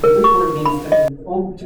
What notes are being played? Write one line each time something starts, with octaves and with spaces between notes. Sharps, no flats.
A#4
C#6
B5
D#5